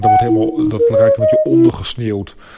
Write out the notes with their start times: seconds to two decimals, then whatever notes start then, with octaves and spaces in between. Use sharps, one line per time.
0.03 F#5
0.28 E4
0.56 D#4
0.79 A#4
0.92 C#5
1.20 D#5
1.49 E4